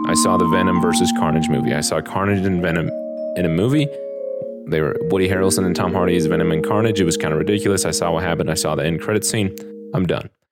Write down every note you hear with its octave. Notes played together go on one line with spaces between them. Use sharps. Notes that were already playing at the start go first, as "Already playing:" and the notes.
Already playing: A#3 D#4 C6
C6
A#5
G3 A#3 F4 G5
G5
G3 C4 F4 F5
F5
G3 A#3 D#4 C#5
D#5
D#5
G3 C4 F4 G#4
C#5
C#5
C5
G3 A#3 F4
A#4
A#3 D#4 G4
G#4
A#4
G#3 D#4 A#4